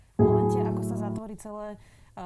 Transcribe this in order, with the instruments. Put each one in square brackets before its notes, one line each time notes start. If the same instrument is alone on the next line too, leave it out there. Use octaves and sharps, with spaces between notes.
[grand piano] A2 F#3 A3 G#4